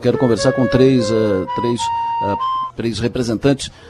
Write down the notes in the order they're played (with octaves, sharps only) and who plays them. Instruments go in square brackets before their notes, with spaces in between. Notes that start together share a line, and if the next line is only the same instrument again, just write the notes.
[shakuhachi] A4
C#5
C5
B5
A#5
C6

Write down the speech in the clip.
Quero conversar com três, uh, três, uh, três representantes